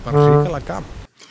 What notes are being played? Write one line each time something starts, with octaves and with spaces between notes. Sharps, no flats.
D3